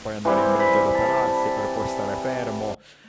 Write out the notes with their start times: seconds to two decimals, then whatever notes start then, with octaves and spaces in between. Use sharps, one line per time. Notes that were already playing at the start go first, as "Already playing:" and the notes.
0.25 E3 G3 C4 C6
0.60 B5
0.94 A5